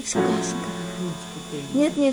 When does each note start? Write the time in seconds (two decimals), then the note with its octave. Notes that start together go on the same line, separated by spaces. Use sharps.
0.15 A2 F3 F#3 A3 C#4 F#4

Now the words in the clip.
в сказках. Нет, не